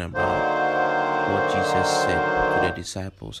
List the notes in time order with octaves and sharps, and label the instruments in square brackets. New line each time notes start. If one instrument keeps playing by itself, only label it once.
[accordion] D3 D#3 F#3 A#3 C5